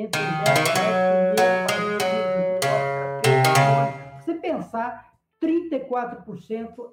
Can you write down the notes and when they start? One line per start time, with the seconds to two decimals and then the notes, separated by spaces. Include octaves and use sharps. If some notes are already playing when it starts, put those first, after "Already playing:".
0.13 D#3
0.46 C#3
0.56 D#3
0.65 E3
0.75 F#3
1.38 F#3
1.69 G#3
2.00 F#3
2.62 C#3
3.24 C3
3.45 D#3
3.55 C#3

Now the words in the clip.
entre endecto, ecto e endoparasiticidas, antibiótico, terapeuta, hormônio, você pensar, 34%